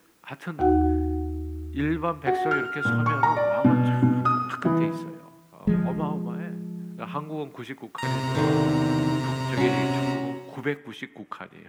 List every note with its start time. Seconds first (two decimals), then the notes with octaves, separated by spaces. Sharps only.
0.59 D#2 D#4 F#4 F#5
2.27 F#4
2.51 F6
2.85 A#2
3.06 C#6
3.23 A#5
3.37 D5
3.64 B2
4.02 B2
4.25 D#6
4.65 E3
5.67 F3 G#3
7.98 C3 A#5
8.35 E2 D3 D#3
9.57 C#4 F#4